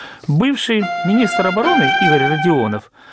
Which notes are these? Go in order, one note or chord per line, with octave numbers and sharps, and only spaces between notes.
F5
F5
G5